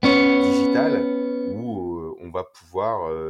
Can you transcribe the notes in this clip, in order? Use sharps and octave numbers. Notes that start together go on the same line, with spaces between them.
B3 C#4 C#5